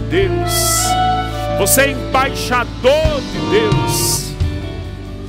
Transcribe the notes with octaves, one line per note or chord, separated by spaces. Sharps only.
F4
E5
F#5
D5
A4
G#2 D#3 F4 A#5 D6